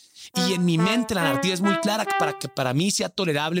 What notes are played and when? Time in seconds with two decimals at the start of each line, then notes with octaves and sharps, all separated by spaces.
0.35 B3
0.79 A3
1.21 C#4
1.64 E4
2.06 G4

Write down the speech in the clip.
Y en mi mente la narrativa es muy clara para que para mí sea tolerable